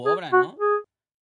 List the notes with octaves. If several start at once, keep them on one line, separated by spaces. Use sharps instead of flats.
G#4
F#4
G#4